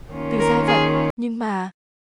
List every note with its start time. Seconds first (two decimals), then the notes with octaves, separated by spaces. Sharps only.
0.12 D#3 A#3 C#4 F4
0.40 A#4
0.68 G#4